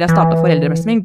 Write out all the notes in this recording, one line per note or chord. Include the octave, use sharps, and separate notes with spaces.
E3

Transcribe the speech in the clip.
jeg starta foreldremestring.